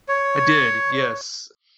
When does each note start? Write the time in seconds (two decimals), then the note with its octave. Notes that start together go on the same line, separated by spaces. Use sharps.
0.08 C#5